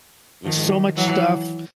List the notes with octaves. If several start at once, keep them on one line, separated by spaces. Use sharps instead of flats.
D#3 F3
E3 F#3